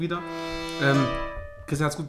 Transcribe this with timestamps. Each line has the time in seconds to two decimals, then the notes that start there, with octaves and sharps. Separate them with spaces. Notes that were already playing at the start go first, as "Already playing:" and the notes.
0.16 E3 G3 E4
0.94 D5 D#5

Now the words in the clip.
wieder. Ähm, Christian hat es gut